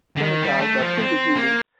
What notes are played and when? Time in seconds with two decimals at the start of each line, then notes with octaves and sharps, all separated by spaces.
0.17 D3
0.23 D#3
0.43 G3
0.60 A3
0.80 F3
0.98 C4
1.36 A#3